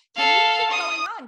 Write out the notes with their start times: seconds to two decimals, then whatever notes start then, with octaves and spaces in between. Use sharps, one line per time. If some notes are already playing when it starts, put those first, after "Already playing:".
0.16 A4 F5
0.70 D#6